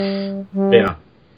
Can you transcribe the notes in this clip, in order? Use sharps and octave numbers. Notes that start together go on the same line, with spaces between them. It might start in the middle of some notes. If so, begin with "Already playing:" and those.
Already playing: G3
G3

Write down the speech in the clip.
Yeah.